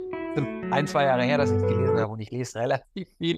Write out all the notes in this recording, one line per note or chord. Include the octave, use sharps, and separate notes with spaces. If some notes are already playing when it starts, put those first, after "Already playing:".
Already playing: F#4
E4
A3
F#3
F#3
B3
G2 A4
F#3 B4
D3 A4